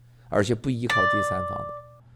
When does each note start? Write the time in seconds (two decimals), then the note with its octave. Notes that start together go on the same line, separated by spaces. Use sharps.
0.90 D5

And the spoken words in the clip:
而且不依靠第三方的。